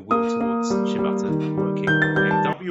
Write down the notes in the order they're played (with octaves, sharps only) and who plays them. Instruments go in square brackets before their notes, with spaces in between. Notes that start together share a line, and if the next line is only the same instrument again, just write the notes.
[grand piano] A#3 D#6
A#3
G3
G3
D#3
G3
D#3 G6
A6
G3 G6
A5